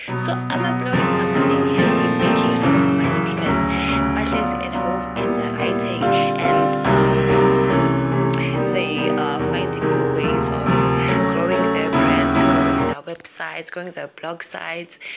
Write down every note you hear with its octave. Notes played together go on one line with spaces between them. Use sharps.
B2 F#3 B3
B2 F#3 B3
F#2 C#3 F3 G#3 C4
F#2 C#3 F3 G#3 C4
A#2 F3 A3 C4
A#2 F3 A3 C4
F#2 C#3 E3
F#2 C#3 E3
D2 C#3 F#3
D2 C#3 F#3
F#3 B3 D4 F4
F#3 B3 D4 F4
A#2 G3 B3 E4
A#2 G3 B3 E4
D3 G3 C4 F4
D3 G3 C4 F4
C2 C3 D#3 F#3 A#3
C2 C3 D#3 F#3 A#3
C3 E3 A3 C#4
C3 E3 A3 C#4
D#3 G3 B3
D#3 G3 B3
E2 C3 D#3 G#3
E2 C3 D#3 G#3
D2 C3 F3 A#3
D2 C3 F3 A#3
F#3 A3 C#4
F#3 A3 C#4
D#2 C#3 F#3 B3 E4
D#2 C#3 F#3 B3 E4
A#2 F#3